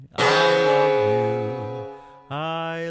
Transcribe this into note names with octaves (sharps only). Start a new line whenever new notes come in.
C#3 B3 C4